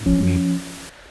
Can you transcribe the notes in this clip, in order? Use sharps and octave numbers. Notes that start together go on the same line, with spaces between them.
F3 C#4